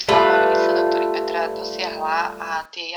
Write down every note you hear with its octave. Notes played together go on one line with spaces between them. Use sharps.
G3 A3 F4 B4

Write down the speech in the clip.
slalomový výsledok, ktorý Petra dosiahla a tie